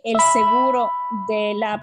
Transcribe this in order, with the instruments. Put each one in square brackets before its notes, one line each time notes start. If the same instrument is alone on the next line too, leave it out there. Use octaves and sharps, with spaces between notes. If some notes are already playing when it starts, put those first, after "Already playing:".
[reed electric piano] E5 B5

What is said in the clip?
el seguro de la